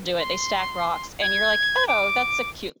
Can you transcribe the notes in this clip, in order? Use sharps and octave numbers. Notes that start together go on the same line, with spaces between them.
C6
G#6
D6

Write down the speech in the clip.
do it. They stack rocks and you're like, "Oh, that's a cute